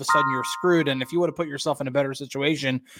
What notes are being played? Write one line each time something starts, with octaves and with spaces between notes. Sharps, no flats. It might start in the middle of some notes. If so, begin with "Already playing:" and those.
A#5 C6 D#6 F6 A#6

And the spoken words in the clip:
a sudden you're screwed. And if you would have put yourself in a better situation